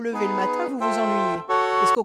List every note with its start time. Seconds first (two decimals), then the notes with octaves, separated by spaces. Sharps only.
0.13 B3 D#4 G#4 B4
0.80 F4 A4 C5 E5 G5
1.48 F#4 A4 C#5 F#5